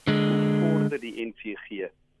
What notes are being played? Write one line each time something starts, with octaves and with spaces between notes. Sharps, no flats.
D3 G#3